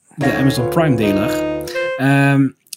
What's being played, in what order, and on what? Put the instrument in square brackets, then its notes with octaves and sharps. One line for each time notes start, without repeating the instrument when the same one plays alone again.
[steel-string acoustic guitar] D2 C#5 F5 [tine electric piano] D#4 A#6
[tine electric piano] F4 B4
[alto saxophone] D#4
C5